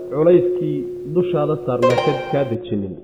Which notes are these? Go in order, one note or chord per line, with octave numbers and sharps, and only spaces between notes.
C5
A#4
G5